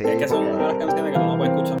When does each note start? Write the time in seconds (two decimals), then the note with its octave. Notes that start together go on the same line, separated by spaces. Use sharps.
0.04 C4 A4
0.31 G3 A4
0.59 C4 A#4
0.88 G3 G5
1.15 E3 F5
1.43 C4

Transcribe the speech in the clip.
es que son una de las canciones que tú no puedes escuchar